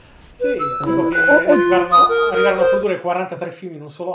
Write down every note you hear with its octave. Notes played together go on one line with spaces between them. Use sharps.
B4
E6
E4
F#6
F4
D#6
A#4
A#4
C5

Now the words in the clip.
Sì, Eh, tipo che o- o- arrivarono, arrivarono a produrre 43 film in un solo